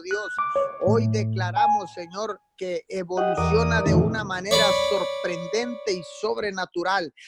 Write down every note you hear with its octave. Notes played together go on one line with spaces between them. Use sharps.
F#6
D6
C#5
A2
G#5
G4 D#5 F#5
E2 A#4 D5 D#6
F2 A2 C3 D#3 E3
C#5 D5 B5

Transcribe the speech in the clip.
Dios. Hoy declaramos, Señor, que evoluciona de una manera sorprendente y sobrenatural.